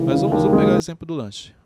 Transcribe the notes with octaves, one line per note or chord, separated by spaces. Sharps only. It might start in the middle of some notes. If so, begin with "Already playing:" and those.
Already playing: D#2 C#3 E3 G#3
C#3
D#2
G#3